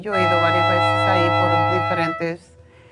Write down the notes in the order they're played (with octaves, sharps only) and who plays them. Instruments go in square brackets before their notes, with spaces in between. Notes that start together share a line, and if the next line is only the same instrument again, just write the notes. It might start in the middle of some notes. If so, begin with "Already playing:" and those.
[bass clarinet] G#2 [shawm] E5 [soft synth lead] G#5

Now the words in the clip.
Yo he ido varias veces ahí por diferentes